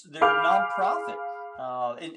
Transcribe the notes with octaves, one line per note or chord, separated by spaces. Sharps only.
G#4 F5 B5 D6 F6 G6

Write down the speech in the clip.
their nonprofit. Uh, and,